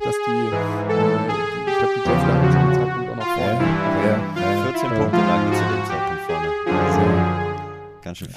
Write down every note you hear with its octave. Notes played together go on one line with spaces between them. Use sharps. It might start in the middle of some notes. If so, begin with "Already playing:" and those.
Already playing: G#4
G#2 E3
A4
G#4
G4
E2 C#3 F3
F#4
F4
G2 E3 E4
F4
E4
G#2 F3 F4
F#4
G4
G#4
F#2 D3 F3 G#4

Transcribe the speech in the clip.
dass die, äh, die ich glaube, die Jets lagen zu dem Zeitpunkt auch noch vorne, ja, ne? Also, ja, ja. 14 ähm, Punkte lagen die zu dem Zeitpunkt vorne, also ja. ganz schön viel.